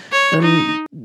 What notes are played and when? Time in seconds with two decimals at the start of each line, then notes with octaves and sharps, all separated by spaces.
0.12 C#5
0.43 D#4